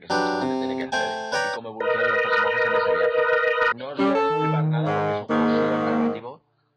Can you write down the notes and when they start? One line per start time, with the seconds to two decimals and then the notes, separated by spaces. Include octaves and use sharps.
0.10 F#3 D4 G4 B4
0.42 C3
0.92 A3 C5 G5 G#5
1.32 B4 C#5 D5 G5 A#5 B5
1.80 A#4 B4 D#5
3.99 G3 C#4
4.15 A4
4.30 D#3
4.86 G#2
5.29 G#2 D#3 A#3